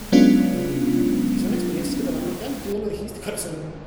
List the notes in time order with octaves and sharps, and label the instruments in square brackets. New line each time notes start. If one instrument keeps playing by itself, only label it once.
[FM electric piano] F#3 G#3 B3 C#4 D4 F4